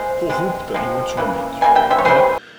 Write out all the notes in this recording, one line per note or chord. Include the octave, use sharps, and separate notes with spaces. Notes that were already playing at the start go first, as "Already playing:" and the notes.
Already playing: E3 G#3 G#4 C5
C3 E3 G#3
C3 F3 G#3
C#3 E3 A#3
E3 G3 A#3 G#5
E5 G5
C5 E5
C#5
C3 E3 G3 G#4 C5